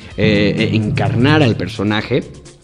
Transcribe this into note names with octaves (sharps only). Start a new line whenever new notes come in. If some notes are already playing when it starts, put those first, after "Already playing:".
F2 C3 D#3 G3 A#3
G#2
D2 A2 C#3 E3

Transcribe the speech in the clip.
eh, encarnar al personaje.